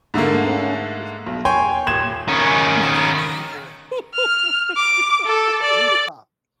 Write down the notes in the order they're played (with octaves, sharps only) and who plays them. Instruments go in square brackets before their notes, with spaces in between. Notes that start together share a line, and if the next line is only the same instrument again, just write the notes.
[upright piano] G#2 D3 A3 A#3
B1
C#5 G5 G#5 C6
D#1 C6 G#6 E7
[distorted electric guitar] D#3 C#4
[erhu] F6
D6
A4
D5